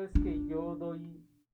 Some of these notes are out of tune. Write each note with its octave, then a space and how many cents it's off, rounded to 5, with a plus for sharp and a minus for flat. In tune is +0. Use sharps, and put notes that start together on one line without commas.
D4 +0 F4 +0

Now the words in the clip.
vez que yo doy